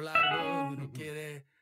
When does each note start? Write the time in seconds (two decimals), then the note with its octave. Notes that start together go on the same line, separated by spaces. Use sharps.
0.15 E5
0.23 F#5
0.31 G#4
0.39 C#4